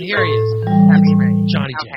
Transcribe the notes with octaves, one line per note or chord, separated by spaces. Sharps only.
A2 A4
E3 G3
A2